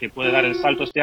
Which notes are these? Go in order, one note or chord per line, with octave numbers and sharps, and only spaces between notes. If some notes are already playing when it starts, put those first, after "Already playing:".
F4 F#4